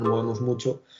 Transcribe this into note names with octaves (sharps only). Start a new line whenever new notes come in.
E4 G#4 B4 C6 D6